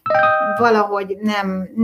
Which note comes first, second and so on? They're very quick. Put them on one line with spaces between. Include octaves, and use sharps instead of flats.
E6 D#5 G5 G6 D#6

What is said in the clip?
valahogy nem,